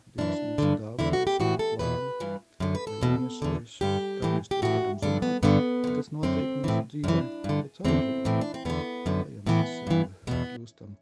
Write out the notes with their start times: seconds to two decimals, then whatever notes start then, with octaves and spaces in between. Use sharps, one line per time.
0.18 F#2 E3 D4
0.58 G2 D3
0.99 E2 D3 E4
1.13 F#4
1.27 G4
1.40 A2 E3 F#4
1.59 A4
1.79 E2 B2 B4
2.20 G2 E3
2.60 F#2 D3
2.75 B4
2.87 A4
3.01 E2 B2
3.42 E2 D3
3.81 G2 D3 G4
4.22 A2 E3
4.51 G4
4.62 A2 E3 F#4
5.02 G2 D3 D4
5.22 B3
5.43 G2 D3 B3
5.84 F#2 D3
6.23 F#2 D3 C4
6.64 A2 E3
7.04 F#2 E3 D4
7.44 G2 D3
7.85 E2 D3 C4
8.25 A2 E3
8.41 D4
8.54 C4
8.65 E2 D3 B3
9.06 F#2 D3
9.46 A2 E3 B3
9.87 G2 E3
10.27 E2 B2 B3